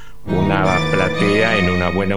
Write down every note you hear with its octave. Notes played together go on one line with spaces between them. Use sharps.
D#2 E3 D#4
D#2 A2 B4 D6 A6
F3 F#3 D#5 D#6 A#6 C#7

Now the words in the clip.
Una platea en una buena